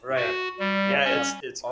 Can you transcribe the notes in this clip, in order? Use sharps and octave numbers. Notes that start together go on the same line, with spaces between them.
F#4
G3
C#4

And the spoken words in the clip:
right. yeah, they it's it's cool.